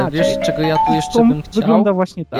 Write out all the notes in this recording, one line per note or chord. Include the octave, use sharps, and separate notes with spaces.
G3 C4 D#4 C#5 D#5
D5 E5
G#5
A5
F#5 G#5